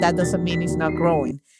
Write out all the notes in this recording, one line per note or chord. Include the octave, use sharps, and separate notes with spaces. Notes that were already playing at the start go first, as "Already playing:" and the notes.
Already playing: E1 D#2 D#3 F#3 B6
E1 A6
B6
D#2 D#3 F#3
D#7
C7
B6
C7
D#7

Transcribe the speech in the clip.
that doesn't mean it's not growing.